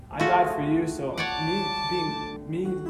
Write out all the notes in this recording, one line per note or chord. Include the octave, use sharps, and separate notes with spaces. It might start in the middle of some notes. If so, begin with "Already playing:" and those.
A3 F4 F#4 G#4
C#5 D5 F#5 A5 D6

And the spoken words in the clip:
I died for you, so me being me